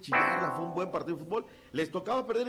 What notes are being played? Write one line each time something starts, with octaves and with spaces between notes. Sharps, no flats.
B3 C4 D4 E4 F#4